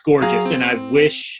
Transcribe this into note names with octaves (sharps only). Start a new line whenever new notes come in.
F#3 G#4 F5 A#5
C4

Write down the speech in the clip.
gorgeous. And I wish